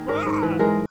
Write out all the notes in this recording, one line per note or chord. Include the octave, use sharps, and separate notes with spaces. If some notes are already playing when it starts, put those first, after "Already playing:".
Already playing: D#3 G#4
G#2 A#4
G#2
E3 B4
G#3 A#4